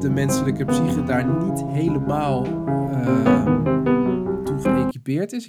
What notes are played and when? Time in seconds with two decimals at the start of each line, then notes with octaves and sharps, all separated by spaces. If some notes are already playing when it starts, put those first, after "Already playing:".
Already playing: F#2
0.09 G#1
0.28 G#1 C4
0.49 G#1
0.68 C#3 B3
0.88 F2
1.08 C#3
1.27 E3
1.48 C#3
1.67 C#3
1.87 C#2
2.07 C#2
2.27 G3
2.47 E3
2.67 C#3
2.87 C#3
3.06 C3 C4
3.26 E1 B3 C#4
3.46 D#3 B3
3.66 C3 C4
3.86 C2 B3
4.06 F#3
4.26 C2
4.45 C2
4.65 E1 C4